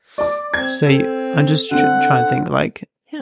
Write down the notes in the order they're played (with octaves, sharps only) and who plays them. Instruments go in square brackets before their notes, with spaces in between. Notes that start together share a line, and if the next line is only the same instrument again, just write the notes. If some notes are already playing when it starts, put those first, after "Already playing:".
[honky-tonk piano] D5 D6
[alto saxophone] C4 [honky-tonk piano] G#6
[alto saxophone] C4 [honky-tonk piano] A4
[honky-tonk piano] D3 C4 [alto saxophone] F#5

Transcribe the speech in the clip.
So I'm just tr- trying to think like, Yeah.